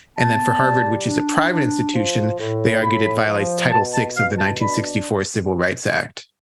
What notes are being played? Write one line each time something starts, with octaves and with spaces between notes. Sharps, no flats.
B3 A5
G3
D4
D4
F3
A2
A2 B5
F3
B2 A5
A5
B2 F5
A5
D4 B5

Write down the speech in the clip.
And then for Harvard, which is a private institution, they argued it violates Title VI of the 1964 Civil Rights Act.